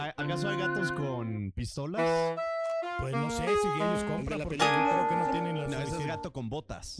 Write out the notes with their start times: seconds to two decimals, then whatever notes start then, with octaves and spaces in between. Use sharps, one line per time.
0.19 D3 C4 F4 F#6
1.98 E3
2.37 E5
2.83 F4
3.13 A#3
3.47 G#4
3.80 G#3
4.60 A#3 D4 G#5 D#6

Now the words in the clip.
hay- ¿acaso hay gatos con pistolas? Pues no sé si ellos compran la porque película, yo creo que no ¿cómo se tienen la No, ese es gato con botas.